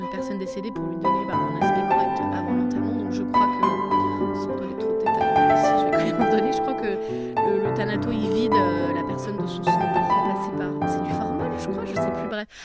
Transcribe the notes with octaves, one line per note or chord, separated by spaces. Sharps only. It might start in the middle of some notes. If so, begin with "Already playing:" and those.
Already playing: C4 B5
C4
C4
E3
C4 B5
D2 B5
G3 G5
C4 A5
G2
B3
G2
B3
B3 B5
G3 C6
G2 B5
G3
C4
A3
A3 A5
G5
D3 G5
E5
A3 D5
E3 E5
A3 G5
A3
A3
B2
A3 A5
C2
G2
A3
G2 B5
C4
C3
F3
F3 A5
G5
F3 A5
B5
G3
D3
F2 G5
F2
E2
G3
E2 E5